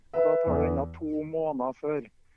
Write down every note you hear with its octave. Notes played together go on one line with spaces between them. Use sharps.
B4 E5
E2 E3 B3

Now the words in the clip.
og Da tar det ennå to måneder før,